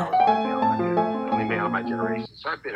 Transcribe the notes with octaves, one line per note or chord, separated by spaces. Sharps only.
F#5
G5
A3 G#5
C4
A2 A5
F3
A3 G#5
C4
A2 G#5
F3
A#2
A#2
A3